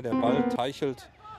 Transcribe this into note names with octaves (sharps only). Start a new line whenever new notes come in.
C4
B3
A#3
B3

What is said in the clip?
Der Ball teichelt